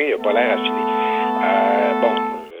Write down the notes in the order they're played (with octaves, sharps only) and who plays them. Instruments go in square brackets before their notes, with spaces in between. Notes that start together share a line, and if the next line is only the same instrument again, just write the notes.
[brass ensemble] A3 B3 A4